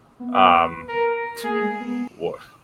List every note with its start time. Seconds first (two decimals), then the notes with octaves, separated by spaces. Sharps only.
0.20 B3
0.34 B3 B4
0.89 A#4
1.43 A#3 G#4
1.61 G#3
1.80 B3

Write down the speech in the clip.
Um, what